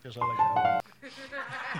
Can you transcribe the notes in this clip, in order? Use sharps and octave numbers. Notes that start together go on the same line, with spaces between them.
C6
A5
F#5
F5